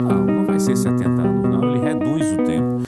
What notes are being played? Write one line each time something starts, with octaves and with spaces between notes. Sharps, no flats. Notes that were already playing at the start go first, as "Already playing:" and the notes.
Already playing: B2
G3
D#4
G3
B2
B2
B2
G3
B2
B3
D#4
D#4
D#4
B3
B2